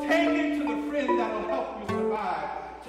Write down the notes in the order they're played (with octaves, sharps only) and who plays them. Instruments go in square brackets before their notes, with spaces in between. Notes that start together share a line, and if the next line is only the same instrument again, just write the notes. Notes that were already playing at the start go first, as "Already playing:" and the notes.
Already playing: [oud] D4 [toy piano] C#5
[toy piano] A#4
A5
F4
E5
[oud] A3 [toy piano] G4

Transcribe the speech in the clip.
Take it to the friend that'll help you survive.